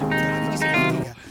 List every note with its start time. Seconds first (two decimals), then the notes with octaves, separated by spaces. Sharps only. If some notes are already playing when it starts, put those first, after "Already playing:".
Already playing: D#2 D#3 G#3 C4
0.11 D#4
0.62 D#4
0.74 C3 D#3 F#3 F4